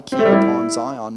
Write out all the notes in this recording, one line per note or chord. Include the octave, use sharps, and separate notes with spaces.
C4
A3
G3
E4